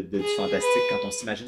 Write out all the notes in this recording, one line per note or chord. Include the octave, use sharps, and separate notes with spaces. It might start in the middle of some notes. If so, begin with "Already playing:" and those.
G#4
B4